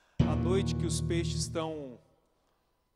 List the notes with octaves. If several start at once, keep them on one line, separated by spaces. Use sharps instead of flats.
D#2 A#2 D#3 E3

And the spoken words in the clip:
a noite que os peixes estão.